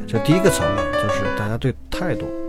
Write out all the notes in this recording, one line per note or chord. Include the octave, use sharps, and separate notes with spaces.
C#4
E4
B4
D5
C#5
D5
C#5
B4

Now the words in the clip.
这第一个层面就是大家对态度，